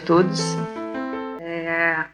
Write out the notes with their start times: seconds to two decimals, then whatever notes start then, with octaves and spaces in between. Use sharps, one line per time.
0.16 D#3
0.20 E3 C4
0.39 A4
0.57 A3
0.76 E4
0.94 C4
1.13 A4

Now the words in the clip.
todos. É,